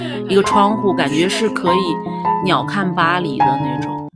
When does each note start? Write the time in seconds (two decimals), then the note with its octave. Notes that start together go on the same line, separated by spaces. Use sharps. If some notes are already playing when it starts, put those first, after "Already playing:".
Already playing: B2
0.13 G#3
0.32 G#3
0.44 C6
0.51 C4 A5 B5
0.70 B2
0.90 C4
1.09 G#3
1.28 G#3
1.47 C4
1.66 F3 A#5 C6
1.86 G#3
2.06 F3
2.25 G#3 A5 B5
2.43 D3
2.62 D3
2.83 F3
3.01 D3
3.21 G#3
3.40 D3 G#5 A#5
3.60 D3
3.78 D3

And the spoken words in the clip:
一个窗户，感觉是可以鸟瞰巴黎的那种。